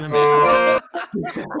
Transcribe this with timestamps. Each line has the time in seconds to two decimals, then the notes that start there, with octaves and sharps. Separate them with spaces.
0.11 D3
0.42 F3 A#3 D5
0.51 C5